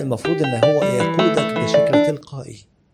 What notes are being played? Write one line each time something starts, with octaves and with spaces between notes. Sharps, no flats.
G4
G4
D5
G3
E3
A3
A3
E3
D5
D4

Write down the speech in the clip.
المفروض إن هو يقودك بشكل تلقائي.